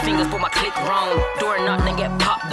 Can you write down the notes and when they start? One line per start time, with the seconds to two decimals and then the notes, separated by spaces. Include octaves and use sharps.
0.02 D#4
0.33 C#7
1.11 B4
1.67 F#3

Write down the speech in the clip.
fingers, but my click round. Door knock, then get popped